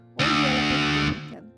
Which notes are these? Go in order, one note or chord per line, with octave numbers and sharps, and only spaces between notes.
D2